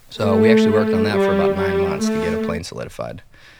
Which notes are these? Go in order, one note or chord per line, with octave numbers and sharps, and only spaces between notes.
A3
G3
G3
A3